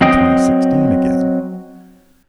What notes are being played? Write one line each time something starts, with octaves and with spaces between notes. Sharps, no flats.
F#3 C4 D#5 G5 D#6